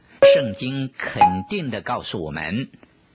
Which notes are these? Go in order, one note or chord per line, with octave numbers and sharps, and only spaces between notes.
C#5
G#5